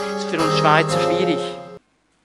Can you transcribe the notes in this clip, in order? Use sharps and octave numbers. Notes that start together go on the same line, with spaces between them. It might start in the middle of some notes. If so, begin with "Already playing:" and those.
Already playing: G3 C#4 G#4 C#5
D#3 G3 C4 D#4 G#4
C#3 F3 C4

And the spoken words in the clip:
ist für uns Schweizer schwierig.